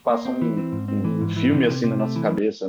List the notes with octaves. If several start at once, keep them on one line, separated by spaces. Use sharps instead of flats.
A#3
C4
E3
C4
G#2
C4
E3
G#2
E3
C3
C3
C3
A3
E3